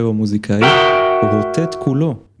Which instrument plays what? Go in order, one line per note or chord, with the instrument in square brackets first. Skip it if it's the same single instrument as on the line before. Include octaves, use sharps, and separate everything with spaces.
[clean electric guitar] F#4 A#4 E5 F#5 G5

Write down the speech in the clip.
או המוזיקאית, רוטט כולו